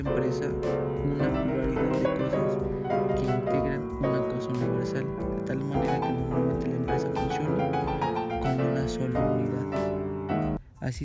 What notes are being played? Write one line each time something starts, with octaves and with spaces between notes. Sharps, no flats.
C#2 B2 F#3 A3 C5 D5
C#2 B2 F#3 A3 C5 D5
C2 C3 D#3 C5 D5
D5 E5
A#4
A#4
C2 C3 D#3 A4 B4
A#4 C5
B4 C#5
C5 D5
C#2 B2 G3 C#5 D#5
F#5
C#2 B2 G3 D#5 F5
D#5 F5
E5 F#5
A2 F#3 A#3 D#5 F5
A2 F#3 A#3 C#5 D#5
A2 E3 G3
A2 E3 G3
E2 C3 E3 A3 F5 G5
F#5 G#5
G5 A5
E2 C3 E3 A3
F2 C#3 E3 A3 F#5 G#5
G5 A5
F#5 G#5
F2 C#3 E3 A3
F5 G5
F#5 G#5
G5 A5
A#2 F3 A3 G#5 A#5
G5 A5
F5 G5
E5 F#5
A#2 F3 A3 D5 E5
F#2 D3 G3 D#5 F5
F#2 D3 G3 D5 E5
D#2 D#3 G#3 E5 F#5